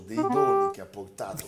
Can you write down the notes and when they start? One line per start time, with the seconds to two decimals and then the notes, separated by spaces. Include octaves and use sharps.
0.17 D#4
0.23 G4
0.29 B3
0.35 G4